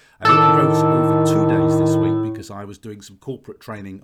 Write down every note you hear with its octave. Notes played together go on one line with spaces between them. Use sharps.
A2 D#3 A4 D6 E6